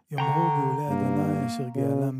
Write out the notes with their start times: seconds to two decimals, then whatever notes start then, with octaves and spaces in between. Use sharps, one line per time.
0.18 D3 G5 A#5 C#6
0.89 G2 A#3
1.75 C#3